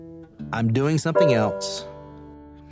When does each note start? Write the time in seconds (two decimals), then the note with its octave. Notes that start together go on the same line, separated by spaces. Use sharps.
1.15 G4 B4 D5 E5 B5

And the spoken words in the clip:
I'm doing something else.